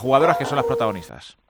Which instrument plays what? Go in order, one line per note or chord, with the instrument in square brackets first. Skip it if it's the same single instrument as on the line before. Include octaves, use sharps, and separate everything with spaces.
[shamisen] B4 F5
B3 D4
[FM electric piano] A#4